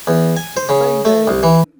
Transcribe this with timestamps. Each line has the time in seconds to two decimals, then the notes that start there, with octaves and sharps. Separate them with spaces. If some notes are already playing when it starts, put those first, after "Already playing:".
0.07 E2
0.37 G#5
0.57 C5
0.69 C#3
1.05 A3
1.27 C2
1.43 E3